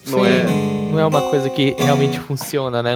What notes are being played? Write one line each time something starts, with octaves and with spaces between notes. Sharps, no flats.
E2 A2
G2 D3 G#3
C4 F#4
E2 C#3 E3 B3 C#5 D6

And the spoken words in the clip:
Não Sim. é. Não é uma coisa que realmente funciona, né?